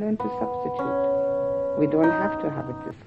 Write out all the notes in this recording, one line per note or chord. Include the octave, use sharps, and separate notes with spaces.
B3
C#4
D#4